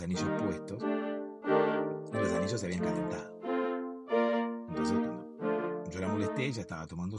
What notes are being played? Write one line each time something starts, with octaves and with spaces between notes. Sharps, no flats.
D#3 G3 A#3 D#4 A#4
A3 D4 G4
D#3 A3 D4 G4 A#4
A3 C4 G4 D5
F3 A3 D#4
C4 F4 A4
A#3 F4 A#4 D5
A#3 D#4 G4
D3 F3 A3 D4 F4
A3 D#4 A4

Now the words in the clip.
anillos puestos y los anillos se habían calentado. Entonces cuando yo la molesté, ella estaba tomando